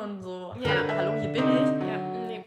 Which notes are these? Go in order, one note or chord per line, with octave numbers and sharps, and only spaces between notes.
D3 A#4 B4
E5
C3 C4 D#4
F#3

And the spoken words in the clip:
und so, ja. hallo, hier bin ich. Ja, nee.